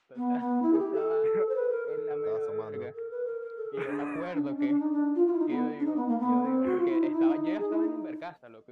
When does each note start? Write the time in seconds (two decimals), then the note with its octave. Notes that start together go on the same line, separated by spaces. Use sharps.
0.16 B3
0.39 B3
0.62 E4
0.73 G#4
0.78 G4
0.93 A4
1.49 C5
1.56 B4
1.71 A#4
1.87 A4
2.95 A#4
3.11 B4
3.26 A#4
3.41 A#4
3.57 A4
3.72 G#4
3.87 D4
4.34 D4
4.45 C#4
4.57 D4
4.68 D4
4.80 D#4
4.92 D4
5.15 F4
5.27 F4
5.33 E4
5.39 D#4
5.50 B3
5.80 D4
5.85 D#4
5.96 B3
6.08 A#3
6.19 B3
6.43 C4
6.66 F#4
6.78 F4
6.89 E4
7.01 D#4
7.12 E4
7.28 D#4
7.44 D#4
7.58 G#4
7.71 E4
7.82 D#4